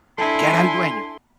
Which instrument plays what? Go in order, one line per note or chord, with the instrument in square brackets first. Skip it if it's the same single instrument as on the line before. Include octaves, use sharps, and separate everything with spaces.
[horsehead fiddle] D4 G#5 [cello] E4 [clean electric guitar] A4 [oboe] C6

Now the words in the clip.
¿Qué hará el dueño?